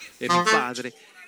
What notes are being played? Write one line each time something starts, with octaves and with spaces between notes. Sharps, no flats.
F3
A3